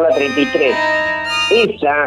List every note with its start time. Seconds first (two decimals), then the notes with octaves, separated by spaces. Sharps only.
0.12 C4 D#6
0.64 D#4 E4
1.25 D#6 F6